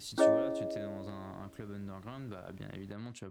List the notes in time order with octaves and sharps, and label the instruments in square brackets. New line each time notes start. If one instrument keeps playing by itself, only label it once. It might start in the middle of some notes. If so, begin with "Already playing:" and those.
[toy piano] C#4 E4 G#4 C#5 D#5